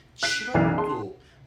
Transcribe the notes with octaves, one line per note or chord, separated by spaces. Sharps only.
F#6 B6 C7 D7
F#1 B1 E3 D5 C7
G#4 A5 C6